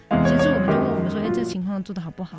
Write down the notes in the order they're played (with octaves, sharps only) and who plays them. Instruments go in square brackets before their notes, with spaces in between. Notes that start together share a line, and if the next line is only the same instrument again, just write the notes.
[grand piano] E2 C3 E3 G#3 F5
C#5
C#5
C#5
F#2 D#3 G#3 G4
A#2 F#3 F4